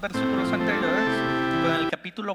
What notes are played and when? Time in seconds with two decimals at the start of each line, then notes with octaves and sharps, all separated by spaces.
0.14 A2 C4
0.37 F3
0.60 A3 C4
0.71 D4
0.81 A3 C4
0.96 A4
1.06 C3 E4 G4
1.30 C3
1.53 E3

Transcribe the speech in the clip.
versículos anteriores, pero en el capítulo